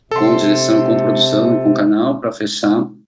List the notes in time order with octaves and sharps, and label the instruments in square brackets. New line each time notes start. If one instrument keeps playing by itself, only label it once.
[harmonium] C3 [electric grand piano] A4 C6